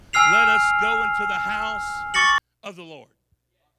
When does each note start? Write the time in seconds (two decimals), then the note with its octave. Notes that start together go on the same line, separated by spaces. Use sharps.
0.13 G#5 E6 F6 C7 F7
2.14 C#6 D6 A6 A#6 C#7 F#7